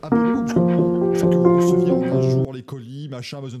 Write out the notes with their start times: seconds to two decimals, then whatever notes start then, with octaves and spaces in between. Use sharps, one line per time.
0.12 A#3
0.35 A#3
0.56 F3
0.79 F3
1.01 G4
1.23 F3
1.45 F4
1.67 F#3
1.90 C4
2.12 C3